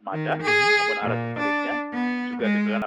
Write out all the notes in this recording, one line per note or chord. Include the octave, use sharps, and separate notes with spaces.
D#3
G#4
A#2
D4
B3
G#3